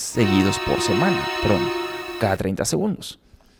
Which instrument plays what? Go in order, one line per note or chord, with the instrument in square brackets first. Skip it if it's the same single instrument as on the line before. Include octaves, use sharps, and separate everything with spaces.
[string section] D#4 F4 F#4 E6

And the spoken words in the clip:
seguidos por semana, perdón, cada 30 segundos.